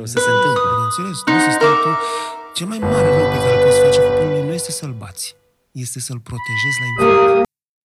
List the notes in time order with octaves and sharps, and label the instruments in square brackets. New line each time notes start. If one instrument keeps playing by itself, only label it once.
[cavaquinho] B4
D#6
D#4 C5 F#5
A#4 E5 D6
[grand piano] G1 [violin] B4
[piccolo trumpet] B5
[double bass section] A#3 [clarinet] G4 [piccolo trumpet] D#6